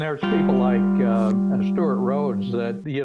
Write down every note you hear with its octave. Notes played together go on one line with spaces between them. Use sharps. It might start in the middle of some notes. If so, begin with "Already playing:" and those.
G3 F4 G5